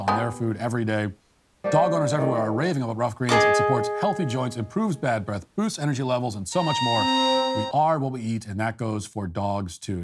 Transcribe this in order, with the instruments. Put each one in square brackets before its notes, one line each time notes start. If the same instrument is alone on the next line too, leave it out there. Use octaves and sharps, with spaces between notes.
[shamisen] B3 G4 G#5
[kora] G3 A#3 D4 G4
D#3 E3 A3
[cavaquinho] G#4 A4 D#5 D6
[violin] A#5
[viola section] C4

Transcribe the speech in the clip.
on their food every day. Dog owners everywhere are raving about Ruff Greens. It supports healthy joints, improves bad breath, boosts energy levels, and so much more. We are what we eat, and that goes for dogs too.